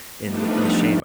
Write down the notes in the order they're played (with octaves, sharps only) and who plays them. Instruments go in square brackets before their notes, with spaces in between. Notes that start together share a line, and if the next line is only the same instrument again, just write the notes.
[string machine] F3 G3 A3 B3 D4 D#4